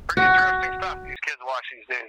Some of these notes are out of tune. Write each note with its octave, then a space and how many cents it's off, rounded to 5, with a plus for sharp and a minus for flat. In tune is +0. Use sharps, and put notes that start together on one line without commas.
F#4 +10